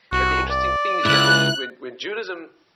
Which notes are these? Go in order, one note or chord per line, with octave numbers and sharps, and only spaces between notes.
C2 F#4
D5
C#2 G#2 E4 F#6